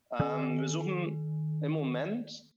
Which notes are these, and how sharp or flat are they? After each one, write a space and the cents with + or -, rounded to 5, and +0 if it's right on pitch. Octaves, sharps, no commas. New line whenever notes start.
D#3 -10